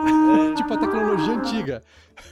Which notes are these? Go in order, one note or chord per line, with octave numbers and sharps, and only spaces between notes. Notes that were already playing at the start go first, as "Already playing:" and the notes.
Already playing: D#4
D4
D#4
G4
G#4
G4
D#4
D4
C4
A#3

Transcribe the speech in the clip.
É. tipo a tecnologia antiga.